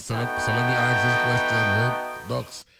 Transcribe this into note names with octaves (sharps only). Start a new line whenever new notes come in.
A3 B3 D#4 F#4 G5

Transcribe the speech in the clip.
so let, so let me ask this question, right, docs?